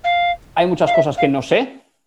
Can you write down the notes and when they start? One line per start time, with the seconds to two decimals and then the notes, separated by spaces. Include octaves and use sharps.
0.04 F5
0.86 F5
0.94 E5
1.17 F5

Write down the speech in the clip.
hay muchas cosas que no sé,